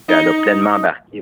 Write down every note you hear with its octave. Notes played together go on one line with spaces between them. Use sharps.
D#4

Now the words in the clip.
elle a pleinement embarqué.